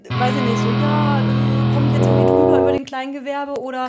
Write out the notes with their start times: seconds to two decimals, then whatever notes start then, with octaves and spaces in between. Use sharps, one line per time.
0.11 B2 G#3
1.97 F#2